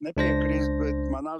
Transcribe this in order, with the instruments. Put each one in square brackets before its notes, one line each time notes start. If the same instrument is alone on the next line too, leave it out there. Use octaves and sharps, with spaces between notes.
[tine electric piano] C#2 D4 C5 A#6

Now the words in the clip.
nepiekrist, bet manā